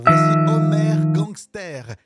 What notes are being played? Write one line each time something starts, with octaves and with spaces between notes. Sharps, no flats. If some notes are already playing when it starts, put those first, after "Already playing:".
D#3 F3 E5